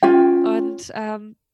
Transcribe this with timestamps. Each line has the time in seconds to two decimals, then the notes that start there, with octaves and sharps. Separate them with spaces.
0.03 C#4 F4 G5